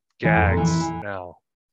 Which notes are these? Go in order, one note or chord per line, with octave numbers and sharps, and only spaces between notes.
E3
F2
A#2
E3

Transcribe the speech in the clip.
gags now.